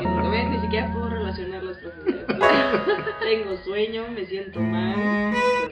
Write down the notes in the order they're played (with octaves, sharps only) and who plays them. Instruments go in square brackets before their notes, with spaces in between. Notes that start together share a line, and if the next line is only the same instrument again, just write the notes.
[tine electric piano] E2 F#3 A3 A#5
[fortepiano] G#4 B4 C#5 D#5 E5
[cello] A2
G#3
B4